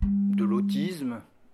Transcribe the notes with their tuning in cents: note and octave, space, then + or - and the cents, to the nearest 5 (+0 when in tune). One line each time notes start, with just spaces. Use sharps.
G3 +35